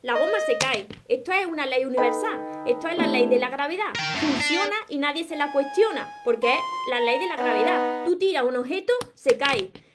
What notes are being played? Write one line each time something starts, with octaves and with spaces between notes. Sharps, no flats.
D#5
D#4 A4 B4 D#5 G5 B5
A3 C4 D4 E4 G4
A#4 G5
F#2 A2
D4
G#5
C6
A#5
B3 D#4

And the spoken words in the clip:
La goma se cae. Esto es una ley universal. Esto es la ley de la gravedad. Funciona y nadie se la cuestiona, porque es la ley de la gravedad. Tú tiras un objeto, se cae.